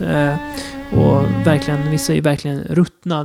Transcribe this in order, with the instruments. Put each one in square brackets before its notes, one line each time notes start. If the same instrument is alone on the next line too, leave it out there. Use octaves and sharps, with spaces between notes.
[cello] D4
C#4
[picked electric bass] A2 F#3 A#3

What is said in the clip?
Eh, och verkligen, vissa är ju verkligen ruttna.